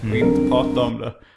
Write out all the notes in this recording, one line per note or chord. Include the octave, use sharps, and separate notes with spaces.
A4
F#2 D3 G3 C4 A#4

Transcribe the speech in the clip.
Och inte prata om det.